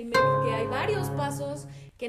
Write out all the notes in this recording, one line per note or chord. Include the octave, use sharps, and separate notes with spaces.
G#1 C#3 C5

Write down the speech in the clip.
IMEC que hay varios pasos que